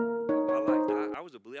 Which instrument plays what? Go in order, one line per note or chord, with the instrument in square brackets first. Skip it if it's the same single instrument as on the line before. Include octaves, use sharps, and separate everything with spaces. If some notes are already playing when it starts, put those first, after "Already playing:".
Already playing: [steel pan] A#3 A#4
D#4 C#5
C#5
D#4 C5
G#4